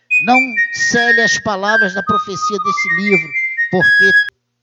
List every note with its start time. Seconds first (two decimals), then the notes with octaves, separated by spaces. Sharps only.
0.11 D#7
0.34 D7
0.57 A#6
0.79 A#6
0.94 G#6
1.07 A#6
1.68 G#6
1.73 G6
2.07 D#6
2.42 D#6
2.58 D#6
2.64 D6
2.77 C7
2.89 A#6
3.06 C7
3.11 D7
3.34 C7
3.58 A#6
3.81 G#6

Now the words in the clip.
Não cele as palavras da profecia desse livro, porque